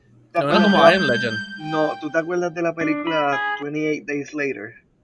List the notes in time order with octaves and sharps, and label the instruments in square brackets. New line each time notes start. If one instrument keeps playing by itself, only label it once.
[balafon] G3 G#3 A5 [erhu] G6
[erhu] G5
[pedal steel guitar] D4
B5
G#4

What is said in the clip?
¿te No, acuerdas como de la- I Am Legend. No, ¿tú te acuerdas de la película 28 Days Later?